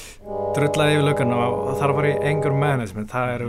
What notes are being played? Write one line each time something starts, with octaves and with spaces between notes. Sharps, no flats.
G2 G3 G#3